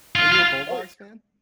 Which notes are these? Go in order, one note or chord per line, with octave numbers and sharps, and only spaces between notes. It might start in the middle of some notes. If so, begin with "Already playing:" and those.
F4
F4